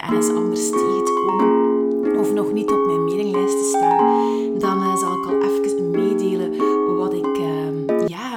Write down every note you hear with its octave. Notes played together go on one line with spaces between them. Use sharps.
A#3 D#4 G#4 C6
C4 F4 G#4 C#6
C#6
C6
A#5
A#3 C#4 F4 G#4 C6
C4 D#4 G#4
C#4 G#4 C#6
C#4 G#4 C6
G5
G#5
A#5
A#3 C#4 G#4 C6
C#4 G4 C#6
C#6
C6
C#4 G#4
A#3 D#4 G4
C4 D#4 G#4 C#6
C#4 G#4 C6
A#3 F4 G#4 D#5